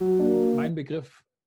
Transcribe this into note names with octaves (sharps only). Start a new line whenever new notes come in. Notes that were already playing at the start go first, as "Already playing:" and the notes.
Already playing: F#3
A#3 D4